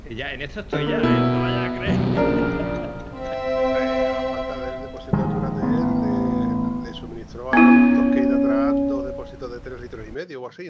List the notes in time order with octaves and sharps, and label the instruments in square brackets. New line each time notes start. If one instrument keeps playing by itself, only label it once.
[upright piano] D3
A#3
[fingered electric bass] B2 [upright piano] E4
[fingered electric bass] D#2 B2 F#3
[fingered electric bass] A#1 [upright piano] C#3 D4 A#4
[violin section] C4 E5
[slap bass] A#1 D#3 G#3
A1 B3
[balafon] B3 E4 [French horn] C#4